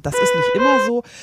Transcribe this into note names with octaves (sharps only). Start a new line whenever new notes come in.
B4
C5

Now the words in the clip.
Das ist nicht immer so,